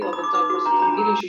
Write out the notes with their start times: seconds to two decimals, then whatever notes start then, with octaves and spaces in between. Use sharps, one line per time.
0.02 D#4 B5
0.13 D#6
0.19 D#4 D6
0.34 B4 D6
0.50 F#4 D6
0.66 D4 A#5
0.79 D4 B5
0.94 A#4 A#5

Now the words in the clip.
lebo to je proste, to mi vyrieši